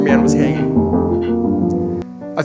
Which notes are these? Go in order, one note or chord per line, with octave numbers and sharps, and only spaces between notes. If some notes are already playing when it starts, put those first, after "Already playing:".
Already playing: G3 A#3
D#2
D3
D#3
C3
F1
F2
F4
A#3
G2
F3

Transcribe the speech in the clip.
man was hanging, a